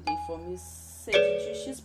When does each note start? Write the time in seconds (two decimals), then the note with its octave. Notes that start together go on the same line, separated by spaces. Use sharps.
0.07 G#5
1.13 G#4 B4 C#5 D5 C#7 D7